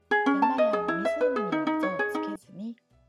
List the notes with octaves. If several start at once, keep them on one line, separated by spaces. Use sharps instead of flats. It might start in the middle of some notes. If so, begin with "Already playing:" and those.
G#4
C#4
A5
D#5
G#4
E4
E5
B4
G#4
D#4
D#4
C#5
G#4
D#4